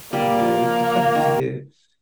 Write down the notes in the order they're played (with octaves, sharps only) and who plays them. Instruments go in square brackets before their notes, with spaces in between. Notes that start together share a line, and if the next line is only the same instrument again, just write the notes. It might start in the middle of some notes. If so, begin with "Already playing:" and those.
[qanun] G3 [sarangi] A#3
[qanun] F3
D#3